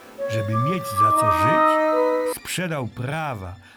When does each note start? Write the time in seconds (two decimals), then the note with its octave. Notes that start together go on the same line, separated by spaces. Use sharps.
0.18 C#5
0.53 D6
1.08 D#4 D#5
1.56 E6
1.92 B4